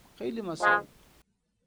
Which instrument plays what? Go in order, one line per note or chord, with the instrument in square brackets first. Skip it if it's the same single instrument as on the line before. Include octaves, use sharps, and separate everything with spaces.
[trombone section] F3 G#3